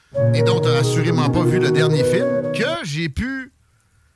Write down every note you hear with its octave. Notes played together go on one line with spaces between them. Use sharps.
A#2 C#3 C#5
A#4
B2 D#3 A#4
G#4
G#4
B3
C#4
D#4
F4
F#4
A#4
B4
C#5
C#5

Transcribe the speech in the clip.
et dont tu n'as assurément pas vu le dernier film, que j'ai pu